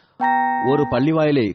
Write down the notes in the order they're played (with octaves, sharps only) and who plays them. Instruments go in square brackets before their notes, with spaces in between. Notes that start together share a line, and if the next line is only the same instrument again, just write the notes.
[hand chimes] B3 G5 A#5 A#6